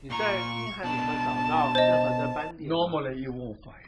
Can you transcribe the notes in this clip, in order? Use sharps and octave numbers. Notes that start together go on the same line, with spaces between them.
A#2 A#5 C#6
B2 D4 A5
C5 D#5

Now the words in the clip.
你在 婴孩里会找到任何的斑点吗 Normally you won't find.